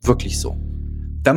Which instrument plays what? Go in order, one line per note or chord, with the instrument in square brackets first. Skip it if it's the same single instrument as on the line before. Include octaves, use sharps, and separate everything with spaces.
[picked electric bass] D1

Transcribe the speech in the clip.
wirklich so? Wenn